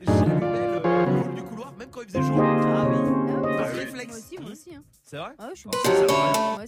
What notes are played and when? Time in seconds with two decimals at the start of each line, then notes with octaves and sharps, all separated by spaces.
0.08 F#2 A2 D4 D#4 G#4
0.26 D3 D#3 F3
0.42 F4 D5
0.84 F3 F4 G#4 C5 C#5
1.06 C#3 F#3 B3
2.15 D3 C4 F4 C5
2.35 A#3 D#4 G4 G#4 C5 D#5
2.83 C3 C#5
3.04 C4 C#4 C5
3.43 D#5
5.73 B4 C6
5.84 D#3 F3 F#3 G4 C#5
6.08 D3 C#4 C#5 E5 B5
6.34 A3